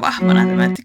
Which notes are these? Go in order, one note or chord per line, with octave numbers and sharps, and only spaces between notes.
F#3